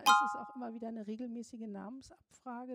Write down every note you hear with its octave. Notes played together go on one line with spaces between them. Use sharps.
G#5 C6 D#6 F6